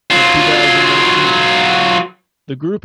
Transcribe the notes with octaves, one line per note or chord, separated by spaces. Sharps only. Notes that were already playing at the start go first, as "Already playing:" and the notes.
F#3 F4